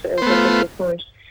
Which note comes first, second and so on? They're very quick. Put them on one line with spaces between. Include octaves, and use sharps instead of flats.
C5 B3 A3 F4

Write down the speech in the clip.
as associações